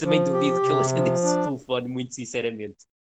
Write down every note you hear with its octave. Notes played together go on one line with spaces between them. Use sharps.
F3
G4
C3
F3
D4